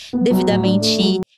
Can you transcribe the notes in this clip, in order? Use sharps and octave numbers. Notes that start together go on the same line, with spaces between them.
B3
F#3
A2
D4
A3
F#3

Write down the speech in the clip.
devidamente